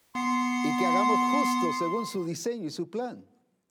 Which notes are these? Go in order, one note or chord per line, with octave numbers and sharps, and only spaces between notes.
B3 F#5 C6 C7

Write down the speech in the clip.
y que hagamos justo según su diseño y su plan